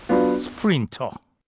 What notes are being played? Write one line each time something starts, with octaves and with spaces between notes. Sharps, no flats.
F#3 B3 D4 F4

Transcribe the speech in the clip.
Sprinter.